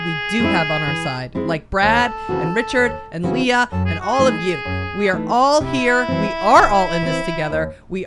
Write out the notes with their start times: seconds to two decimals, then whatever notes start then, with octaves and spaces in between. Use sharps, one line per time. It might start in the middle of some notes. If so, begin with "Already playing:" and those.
Already playing: G#4
0.40 G#3 C4 E4
0.87 E3
1.35 G#3 C4 E4
1.82 D#2 A4
2.29 C#3 E3 C4 F#4
2.77 D#2
3.23 C#3 E3 C4 F#4
3.72 F#2 A4
3.85 G#4
4.00 F#4
4.13 G#4
4.18 E3 A3 D#4
4.65 F#2
5.13 E3 A3 D#4
5.60 C3 E4
6.08 E3 C4
6.55 C3
7.02 E3 C4
7.50 D#2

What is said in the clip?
we do have on our side, like Brad and Richard and Lea and all of you. We are all here. We are all in this together. We